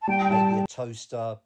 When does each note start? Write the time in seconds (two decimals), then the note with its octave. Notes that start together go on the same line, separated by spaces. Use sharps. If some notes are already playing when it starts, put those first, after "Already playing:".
0.02 A5
0.07 G3 G5
0.24 G5
0.30 G3 A5